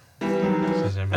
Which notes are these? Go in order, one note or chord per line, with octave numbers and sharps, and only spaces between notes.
E3 G3
D#3 F#3
E3